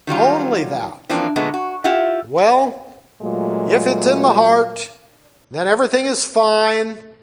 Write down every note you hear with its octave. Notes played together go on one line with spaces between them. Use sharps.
D#3 F#3 G3 F4
E3 F3 A#3 C4 D4
A#2 D3 G#3 A3 B3
F#4
E4 F4 G4 E5 F#5
A#2 F#3 G#3 A3 F4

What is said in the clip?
only that. Well, if it's in the heart, then everything is fine.